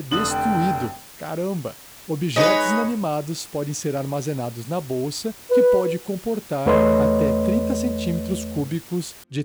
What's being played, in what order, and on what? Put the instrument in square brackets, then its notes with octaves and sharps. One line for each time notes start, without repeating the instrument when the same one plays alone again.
[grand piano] F1 D3 F#7 [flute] D#6
[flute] G5
[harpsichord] G#3 G#4 [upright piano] D#4 [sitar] B4 C#5 D#5
[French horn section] B4
[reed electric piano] E2 A3 B4 C#5 D#5 C6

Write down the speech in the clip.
destruído. Caramba! Objetos inanimados podem ser armazenados na bolsa, que pode comportar até 30 centímetros cúbicos de